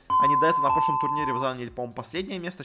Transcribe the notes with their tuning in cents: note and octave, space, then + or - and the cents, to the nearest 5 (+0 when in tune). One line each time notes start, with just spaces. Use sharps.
C6 -40
A5 +15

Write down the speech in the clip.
Они до этого на прошлом турнире заняли, по-моему, последнее место.